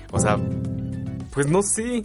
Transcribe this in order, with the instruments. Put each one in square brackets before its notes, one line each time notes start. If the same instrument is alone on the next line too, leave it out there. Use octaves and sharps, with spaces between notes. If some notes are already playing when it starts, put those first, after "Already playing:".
[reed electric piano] F2 G#2 B2 E3 G3 C4